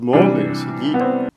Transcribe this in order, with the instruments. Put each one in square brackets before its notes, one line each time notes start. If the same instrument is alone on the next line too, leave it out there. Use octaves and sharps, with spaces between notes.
[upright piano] C3 E3 G3 D4
B3
C4